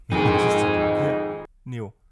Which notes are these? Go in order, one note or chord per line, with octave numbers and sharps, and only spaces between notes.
F2 D#3 D#4 G#4